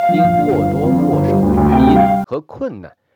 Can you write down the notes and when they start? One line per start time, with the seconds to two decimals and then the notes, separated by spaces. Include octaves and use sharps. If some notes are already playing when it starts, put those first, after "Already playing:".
Already playing: F5
0.09 F3
0.23 A#1
0.39 D3
0.53 G1
0.68 G1
0.83 F2
0.98 D3
1.12 G1
1.28 G3
1.42 D2
1.57 D2
1.72 C3 G5
1.87 G3
1.95 F5